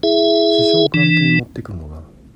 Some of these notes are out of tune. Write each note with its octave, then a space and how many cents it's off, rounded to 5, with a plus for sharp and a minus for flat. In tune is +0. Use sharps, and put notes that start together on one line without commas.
E4 +0 G#4 +5 E5 +15
E3 +0 D4 +35